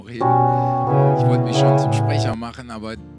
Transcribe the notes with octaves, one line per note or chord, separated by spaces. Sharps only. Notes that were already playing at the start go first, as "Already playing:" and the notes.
B2 G3 C#4 F#4
C#3 B3 E4 B4 E5
B2
C#3 B3 E4 B4 E5
A2